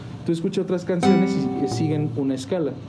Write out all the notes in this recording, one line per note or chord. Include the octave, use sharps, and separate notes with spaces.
G3 C4 F#5
A#2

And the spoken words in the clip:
tú escuchas otras canciones y, y siguen una escala.